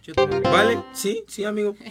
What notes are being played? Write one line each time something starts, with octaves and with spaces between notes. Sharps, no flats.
G2 G4 C5
F4 A#4
G2 C4 F4
C4